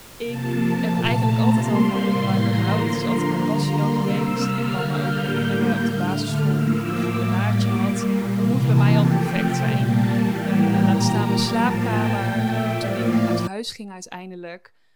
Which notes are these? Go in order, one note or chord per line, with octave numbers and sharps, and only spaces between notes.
C3 F3 A#3 A5
A#2 A3
A#5
C3 G3 A#3 C6
A2 E3 G3 A#3
A#5
D3 F3 A#3 C6
A#5
D3 G3 A#3 A#5
C6
C3 G3 A#3 E6
F6
D3 G3 A#3
G6
A2 G3 A#3
D3 A3 F6
A2 F3 A#3 E6
D6
A2 G3 A#3
A#2 G3 A#3
C3 E3 A#3
A5
C3 F3 A3 G5
A#2 G3 A#3
A5
A2 E3 G3 A#3 G5
A#5
A#2 G3 A#3
D6
A2 F3 A#3 A5
G5
A#2 A3 G5
E5
A2 F3 A#3 D5